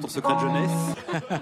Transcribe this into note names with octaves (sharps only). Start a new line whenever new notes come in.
E3 C#4 G#5 A#5 C#6